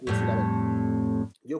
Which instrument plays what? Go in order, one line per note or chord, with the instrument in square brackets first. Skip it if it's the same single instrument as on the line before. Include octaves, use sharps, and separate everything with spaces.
[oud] F2 A2 G3